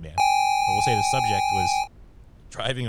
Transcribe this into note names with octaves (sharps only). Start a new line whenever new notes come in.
G5 G#5